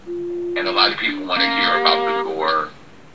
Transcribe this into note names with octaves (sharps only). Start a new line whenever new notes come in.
F4
D4
A#3 C#4
G4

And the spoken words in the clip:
and a lot of people want to hear about the gore.